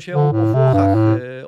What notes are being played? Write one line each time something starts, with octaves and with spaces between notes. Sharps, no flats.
D3
A2
C3
G2
A2